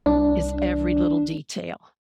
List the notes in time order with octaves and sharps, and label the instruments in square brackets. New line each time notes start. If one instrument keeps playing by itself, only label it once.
[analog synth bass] C2 [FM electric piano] D4